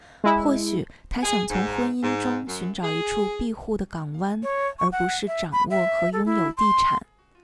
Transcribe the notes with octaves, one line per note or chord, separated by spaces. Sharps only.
G#3 E4
G#4
G#2
G#2
F#2
G#4
C#5
C#6
F#5
E5
B5
E5
A4
E4
C6